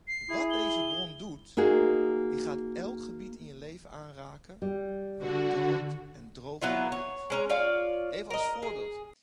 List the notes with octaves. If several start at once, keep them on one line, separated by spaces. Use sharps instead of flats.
C7
E4 G#4
G7
A#3 D#4 F#4 G#4
G3
D3 F#4
F#3 B3 E4 F4
C#5
G#3 C#4 A#5
F4 C#5 D5 F5
A#4 D#5
G#4